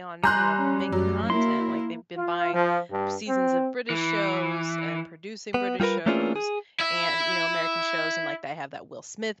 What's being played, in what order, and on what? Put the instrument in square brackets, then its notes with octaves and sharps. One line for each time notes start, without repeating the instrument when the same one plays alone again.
[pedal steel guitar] G3 G#5 G6 [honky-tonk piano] A#5 C6 F#6
[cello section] C#4
[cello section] F#2 A3 [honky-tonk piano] F#3
[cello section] A#3 E4 A#4 [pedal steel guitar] C6
[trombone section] F4
F3
G2
C4
[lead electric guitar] E3
[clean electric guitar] B3
G3 F4 G#4 A#4 B4
A3 A#3 C#4 D4 F4 G#4
G#4
[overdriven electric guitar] E4 E5